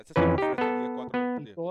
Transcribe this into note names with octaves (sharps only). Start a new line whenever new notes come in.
F2 E3 C#4 B4
D#4 G4
B3 A4
B3